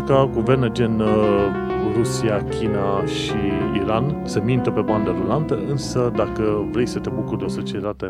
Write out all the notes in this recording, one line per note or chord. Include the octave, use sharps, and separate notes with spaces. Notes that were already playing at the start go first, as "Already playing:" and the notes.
Already playing: C#2 F4
B2
A#3
F#3
C2 F#4
F4
C2 F4
F#4
C2 F#4
C3
D2 G4
A4
C3 G#4
A4
D#3 G#4
D2 G4
E4
C#3 F4
F#3
B3
B3
A#1 E4
G#2
D#3
A#1
C#2 F4
D#3
F#3
C3
G3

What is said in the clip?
ca guverne gen uh, Rusia, China și Iran să mintă pe bandă rulantă, însă dacă vrei să te bucuri de o societate